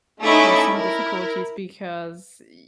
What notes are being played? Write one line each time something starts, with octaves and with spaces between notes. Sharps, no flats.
A3 C#4 D#4 E4 E5 D6
E4 A#4